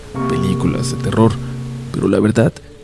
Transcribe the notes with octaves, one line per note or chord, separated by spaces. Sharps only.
C3 A#3 A#4 C#6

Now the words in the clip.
películas de terror, pero la verdad